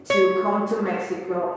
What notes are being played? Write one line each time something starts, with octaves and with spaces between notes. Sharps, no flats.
C#5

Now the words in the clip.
to come to Mexico